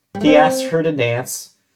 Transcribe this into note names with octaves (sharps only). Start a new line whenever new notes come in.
G3
A3
C4